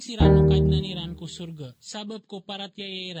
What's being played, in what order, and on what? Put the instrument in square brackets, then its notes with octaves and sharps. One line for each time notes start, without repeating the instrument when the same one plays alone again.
[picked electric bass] D#2 D#3 G3